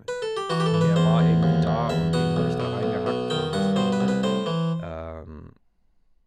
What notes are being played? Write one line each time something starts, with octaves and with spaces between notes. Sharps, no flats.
B4
A4
G4
E3 F#4
G4
A4
E3
B4
E2 C5
E2
D#2
D#2
E2 E5
B2 F#5
B1
B2
B1
B2
D#3 G5
G2 F#5
B2 C5
B4
C2
B4
A2 C5
E3